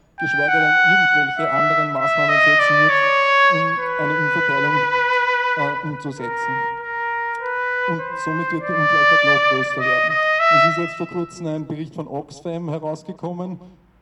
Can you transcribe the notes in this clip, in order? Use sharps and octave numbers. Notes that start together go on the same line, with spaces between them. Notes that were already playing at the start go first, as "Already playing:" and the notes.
G5
F#5
E5
E5
D#5
D5
C#5
B4
A#4
A#4
B4
C5
D5
D#5
D#5
E5